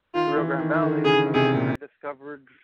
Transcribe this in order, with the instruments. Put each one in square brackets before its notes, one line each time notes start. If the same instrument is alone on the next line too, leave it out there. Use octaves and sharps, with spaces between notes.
[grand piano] D#3 [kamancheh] F4
[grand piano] E3
D#3
D#3
D3
[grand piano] C#3 [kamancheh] G#4
[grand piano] C3 [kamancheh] G#4
[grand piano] A#2